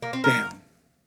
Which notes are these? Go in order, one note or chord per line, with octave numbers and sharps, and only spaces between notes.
A#3
C4
A#4